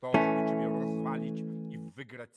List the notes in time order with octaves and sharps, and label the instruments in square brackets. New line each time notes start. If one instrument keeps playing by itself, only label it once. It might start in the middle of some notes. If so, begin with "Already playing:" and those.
[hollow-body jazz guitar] E3 A3 C#4